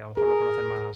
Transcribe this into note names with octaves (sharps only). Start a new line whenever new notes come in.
G#4 A#4